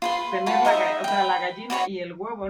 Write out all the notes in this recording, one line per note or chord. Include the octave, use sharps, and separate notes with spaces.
F4 B4 C6
F4 F#4 B4 A5
D#4 D#5 E5 A#5
B4 G5
F#4 B4 C#5 C#6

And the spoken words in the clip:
tener la, o sea, la gallina y el huevo.